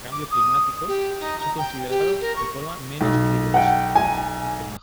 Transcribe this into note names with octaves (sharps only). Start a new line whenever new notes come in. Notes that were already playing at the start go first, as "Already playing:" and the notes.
D6
D#6
G4
D#4
A#5
G5
G4
A#4
C#6
B1
F#5 G5
G#5